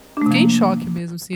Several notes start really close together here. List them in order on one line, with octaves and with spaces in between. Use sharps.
D4 A3 C3 F3 A#3